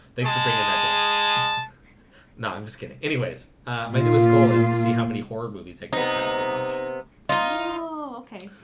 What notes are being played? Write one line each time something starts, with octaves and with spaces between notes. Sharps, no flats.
G#3 G#4 A5
A#2 F4
C3 B3 D#4
D#4 F4 D#5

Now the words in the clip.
Thanks for bringing that down. No, I'm just kidding. Anyways, uh, my newest goal is to see how many horror movies I can get Tyler to watch. oh, okay.